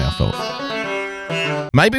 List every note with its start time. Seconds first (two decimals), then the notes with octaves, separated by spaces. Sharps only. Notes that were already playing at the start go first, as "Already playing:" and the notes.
Already playing: F#3
0.33 B3
0.39 A3
0.49 B3
0.59 C#4
0.70 A3
0.84 G3
1.30 E3
1.44 D3